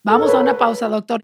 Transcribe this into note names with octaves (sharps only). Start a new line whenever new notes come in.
A4
A#4
C#5
B4